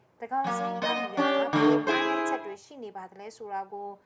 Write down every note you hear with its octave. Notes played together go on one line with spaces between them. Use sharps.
F#3 A#3
A#3 D#5
C#4 D4 G4
D3 A3
E4 G#4 C5